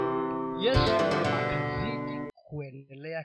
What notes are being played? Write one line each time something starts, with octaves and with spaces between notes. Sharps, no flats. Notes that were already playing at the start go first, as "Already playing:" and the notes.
Already playing: C3 E3
D3 F3
F3 A3
E3 G3
D3 F3
B2 D3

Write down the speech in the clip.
nikupe. Yesu akazidi kuendelea